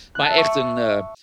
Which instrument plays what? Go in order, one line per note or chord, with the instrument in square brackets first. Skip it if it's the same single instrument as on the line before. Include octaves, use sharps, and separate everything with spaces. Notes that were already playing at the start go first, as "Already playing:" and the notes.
[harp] F#6
A5
E5
C#6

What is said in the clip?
Maar echt een eh,